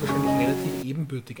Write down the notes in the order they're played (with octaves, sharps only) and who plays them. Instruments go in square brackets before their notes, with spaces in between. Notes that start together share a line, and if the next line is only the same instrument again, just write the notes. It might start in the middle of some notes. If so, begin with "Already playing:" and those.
Already playing: [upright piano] F#1 G#3
C#3 G#5 C#6
C#3 D#5 G#5
F#3